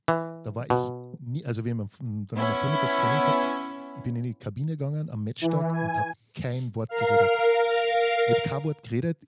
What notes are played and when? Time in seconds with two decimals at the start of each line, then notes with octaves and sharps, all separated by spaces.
0.08 E3
0.70 B2
2.34 B3 C#4 E4
5.42 E3
5.74 G#5
6.88 A#4 F5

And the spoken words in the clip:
Da war ich nie, also wir haben dann immer Vormittagstraining gehabt. Ich bin in die Kabine gegangen am Matchtag und habe kein Wort geredet. Ich habe kein Wort geredet.